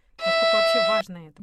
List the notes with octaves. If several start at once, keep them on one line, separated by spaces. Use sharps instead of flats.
E5